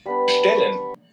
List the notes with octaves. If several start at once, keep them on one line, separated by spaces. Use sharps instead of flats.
G3 B3 D4 B5
B5
C#6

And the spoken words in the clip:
stellen.